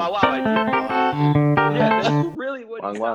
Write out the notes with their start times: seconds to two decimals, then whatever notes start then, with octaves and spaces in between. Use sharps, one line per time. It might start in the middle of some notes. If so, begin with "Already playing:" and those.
0.23 C4 A#4 D5
0.45 A3
0.56 A4 C5
0.68 C4
0.73 G4 A#4
0.89 C4 F#4 A4
1.13 D3
1.35 D3
1.57 D3 G4 A#4
1.80 A3
1.91 A4 C5
2.02 D3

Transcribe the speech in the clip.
wagwan, my G. Wow, wow, Yeah, that's really what Wang he wang.